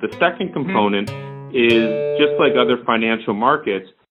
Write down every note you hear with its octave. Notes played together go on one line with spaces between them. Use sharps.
B3
C#3
D3